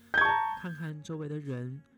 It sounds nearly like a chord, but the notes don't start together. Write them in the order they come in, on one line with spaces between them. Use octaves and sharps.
G6 G#6 C#6 A5 A#5